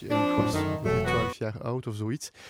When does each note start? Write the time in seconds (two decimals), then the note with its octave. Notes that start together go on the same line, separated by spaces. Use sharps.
0.10 F3 C4 D4
0.38 A2 F#3
0.53 F#2 D3 D#3
0.85 E1 F#3 A3
1.05 B3 F#4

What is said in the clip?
En ik was ongeveer 12 jaar oud of zoiets.